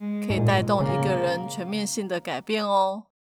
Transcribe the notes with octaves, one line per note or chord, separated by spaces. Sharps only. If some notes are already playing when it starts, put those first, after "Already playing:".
Already playing: G#3
G#2
A#2
C#3 A#3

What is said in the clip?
可以带动一个人全面性的改变哦。